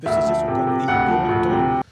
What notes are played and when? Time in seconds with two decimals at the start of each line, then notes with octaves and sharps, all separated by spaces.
0.06 D2 E5
0.26 F3
0.48 C3
0.67 C3
0.88 D2 F#5
1.08 F3
1.29 D2
1.50 C3